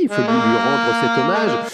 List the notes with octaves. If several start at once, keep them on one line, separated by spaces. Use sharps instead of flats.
G#3
A#3
G#3
A#3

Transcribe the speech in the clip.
Il faut lui, lui rendre cet hommage.